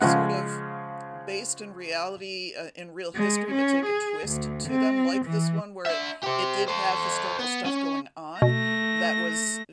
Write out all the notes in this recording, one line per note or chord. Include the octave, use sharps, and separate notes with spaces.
C#3 F3 G#3 F#5
G#3
C#4
G#4
D2
C4
E3
D4 E5
G4 C5
A4 C5
B3
C#4
B2 A3 A#6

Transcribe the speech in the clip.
sort of based in reality uh, in real history but take a twist to them like this one where it it did have historical stuff going on that was